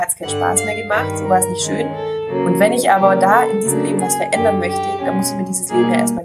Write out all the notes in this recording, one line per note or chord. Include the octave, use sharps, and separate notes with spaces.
G2 D3 G3 F#5
F5
G2 D#3 G3 B4
A#4
D#3 G#3 C#4
A4
C#3 F#3 A#3 C#4
C#3 F3 A#3 G4
A4
C#3 F#3 A#3 D4
G#4
F#2 D3 G3 G4
G4
B2 G#3 C#4
B2 G3 A#3 D#4 G#4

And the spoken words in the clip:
hat es keinen Spaß mehr gemacht. So war es nicht schön. Und wenn ich aber da in diesem Leben was verändern möchte, dann muss ich mir dieses Leben ja erstmal